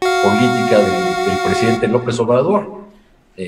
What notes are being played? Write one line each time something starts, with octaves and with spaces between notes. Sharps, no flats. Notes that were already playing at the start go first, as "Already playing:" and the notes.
F#4 F5